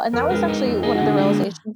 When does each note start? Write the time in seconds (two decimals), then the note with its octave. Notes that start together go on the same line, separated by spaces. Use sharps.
0.13 F2 A#4
0.23 B4
0.31 G#3 A#4
0.48 D#4
0.66 F2
0.83 D#4 G#4
0.95 F#4
1.01 D3
1.06 G#4
1.17 G#3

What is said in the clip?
And that was actually one of the realizations yeah.